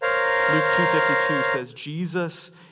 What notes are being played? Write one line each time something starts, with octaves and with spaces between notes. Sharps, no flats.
A#4 C5 C#5 F5 A#5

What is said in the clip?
Luke 2:52 says Jesus